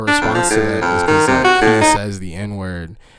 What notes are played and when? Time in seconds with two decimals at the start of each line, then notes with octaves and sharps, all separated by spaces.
0.08 D4
0.22 F2
0.34 F3
0.51 A2
0.81 F2
1.08 D#3
1.28 C3
1.44 F#4
1.61 A2
1.81 D#4